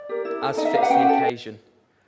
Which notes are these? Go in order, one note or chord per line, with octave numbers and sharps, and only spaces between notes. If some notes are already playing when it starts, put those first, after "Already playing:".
Already playing: D5
G4 A#4
E4
A4
D#4 D#5
E5
G4 B4 F5
F#5
C#4 G5
F#4 A4